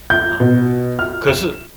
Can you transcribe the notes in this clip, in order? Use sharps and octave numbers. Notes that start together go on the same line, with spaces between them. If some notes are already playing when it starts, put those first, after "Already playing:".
G6
B2
F6
E7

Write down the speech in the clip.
啊，可是